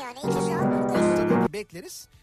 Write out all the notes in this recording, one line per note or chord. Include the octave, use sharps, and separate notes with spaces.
D#2 C#3 F#3 A#3
C#2 B2 G3
G#2 F3 G#3
A#2 F#3 A#3